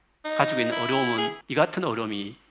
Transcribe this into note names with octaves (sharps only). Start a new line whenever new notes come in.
D#4
E4
G#4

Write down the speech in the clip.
가지고 있는 어려움은 이 같은 어려움이